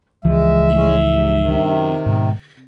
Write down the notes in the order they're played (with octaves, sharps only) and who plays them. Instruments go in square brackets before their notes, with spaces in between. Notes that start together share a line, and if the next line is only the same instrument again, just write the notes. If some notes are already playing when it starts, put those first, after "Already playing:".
[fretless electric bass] C#2 E3 F3 [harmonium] G#3 [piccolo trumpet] E5
[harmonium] G#3 C#4
C3
C3 D#3
[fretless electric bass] G#2 B2